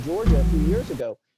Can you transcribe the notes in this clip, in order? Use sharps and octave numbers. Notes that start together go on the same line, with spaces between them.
A1 F#3